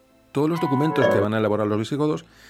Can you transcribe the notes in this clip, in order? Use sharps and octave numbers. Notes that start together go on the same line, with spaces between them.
F#5 B5 C6
A4 C#5
G#2 F#3 B3 D5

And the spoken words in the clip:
todos los documentos que van a elaborar los visigodos